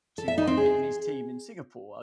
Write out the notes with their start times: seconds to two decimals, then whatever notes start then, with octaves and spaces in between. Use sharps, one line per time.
0.18 A4
0.28 E5
0.38 D#4
0.47 C4
0.57 G#4